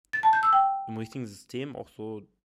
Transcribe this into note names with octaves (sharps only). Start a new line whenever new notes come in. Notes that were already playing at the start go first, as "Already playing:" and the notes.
A6
A5
G6
E6
G5